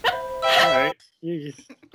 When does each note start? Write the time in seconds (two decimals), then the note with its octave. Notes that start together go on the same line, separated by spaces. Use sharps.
0.12 C5 E5 B5
0.42 C5 E5 G5 B5 E6
0.73 C5 G5 B5 E6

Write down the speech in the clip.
All right, you,